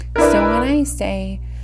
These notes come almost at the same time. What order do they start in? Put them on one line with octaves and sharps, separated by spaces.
A#4 E4 D4 B4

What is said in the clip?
So when I say